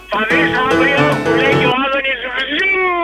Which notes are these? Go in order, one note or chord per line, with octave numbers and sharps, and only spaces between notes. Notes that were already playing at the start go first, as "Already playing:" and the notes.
Already playing: F#4
E3 A3
E3 C4
D3
A3
E3
E3
D3 F#3 E4